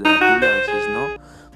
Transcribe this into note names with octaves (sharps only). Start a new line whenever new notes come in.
D#4
F#4
C5
G#4